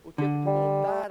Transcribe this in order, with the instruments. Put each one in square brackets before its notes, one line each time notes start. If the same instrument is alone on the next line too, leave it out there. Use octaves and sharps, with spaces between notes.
[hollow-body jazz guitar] D3
[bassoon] G3